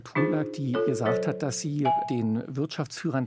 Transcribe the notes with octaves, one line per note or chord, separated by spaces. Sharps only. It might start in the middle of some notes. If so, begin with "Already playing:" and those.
D4 D#4 F4 G#4 C5
F4 A4 C#5
F#3 A4 C5 C#5
E5 G#5